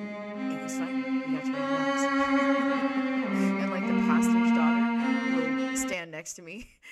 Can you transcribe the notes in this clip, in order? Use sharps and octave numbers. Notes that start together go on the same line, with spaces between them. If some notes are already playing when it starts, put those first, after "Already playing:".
Already playing: G#3
C4
C#4
C4
G3
A#3
C4
C4